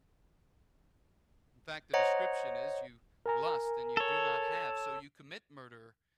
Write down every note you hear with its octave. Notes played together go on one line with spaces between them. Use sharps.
C5 C#5 D#5 F#5 A#5
A#4 G#5 A#5
A4 C#5